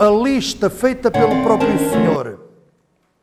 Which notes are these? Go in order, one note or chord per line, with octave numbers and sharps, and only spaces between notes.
D2 D3 D#3 C#5 F#5
C4 D5 F5
D#3 C#4 D4 A#4 C5 A5
D3 F3 F#3 A3 C#4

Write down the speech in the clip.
a lista feita pelo próprio Senhor: